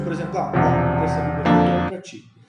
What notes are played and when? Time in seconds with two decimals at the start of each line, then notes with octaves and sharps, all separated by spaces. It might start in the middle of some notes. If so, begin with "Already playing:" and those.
Already playing: D2 D3 G3 C4
0.53 E1 E2 C3 F3
1.45 F2 D3 F3 A#3 D4